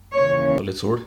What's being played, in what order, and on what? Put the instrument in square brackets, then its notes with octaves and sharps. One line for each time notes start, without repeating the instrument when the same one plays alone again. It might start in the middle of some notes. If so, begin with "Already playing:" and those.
[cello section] D#2 C#3 E3 C#5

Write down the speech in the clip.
Og litt sol.